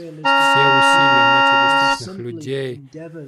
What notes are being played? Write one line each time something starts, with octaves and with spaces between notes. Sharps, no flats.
C#4 A#5